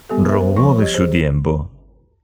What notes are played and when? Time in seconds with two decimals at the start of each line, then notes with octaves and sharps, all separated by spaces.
0.09 G3 B3 G4 A4
0.29 A#4 E5
0.41 C5
0.56 F3 C#5 C#6
0.78 G4 D#5
0.94 G#4 C5